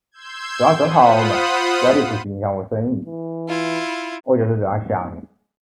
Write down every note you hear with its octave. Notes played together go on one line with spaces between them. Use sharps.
C6 E6 G6 G#6
F4 C5 F#5 B5 D#6
E3
E4 F4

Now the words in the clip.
这样正好嘛，只要你不影响我生意，我就是这样想的，